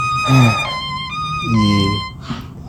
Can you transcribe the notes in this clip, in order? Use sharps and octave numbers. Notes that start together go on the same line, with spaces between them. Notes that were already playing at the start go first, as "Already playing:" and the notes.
Already playing: D#6
C6
D#6
C6